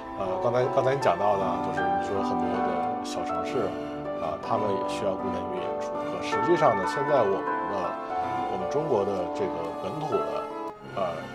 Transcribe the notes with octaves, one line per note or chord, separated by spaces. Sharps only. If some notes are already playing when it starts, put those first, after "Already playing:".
Already playing: C4 E4
F#3
C4 E4
G3 A5
B3 D4
G3 G5
B3 D4
A3 F#5
D4
A3 E5
D4
G3 D5
B3 D4 B4
G3
B3 D4
A3
D4
A3 A4
A4
D4
B4
A3 B4
C4 E4 C5
A3 E5
F#5
C4 E4
A3 D5
D4
A3
D4
A3 E5
E4